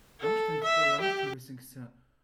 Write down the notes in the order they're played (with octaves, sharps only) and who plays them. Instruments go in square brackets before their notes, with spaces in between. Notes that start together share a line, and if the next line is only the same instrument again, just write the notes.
[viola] A4
E5
G4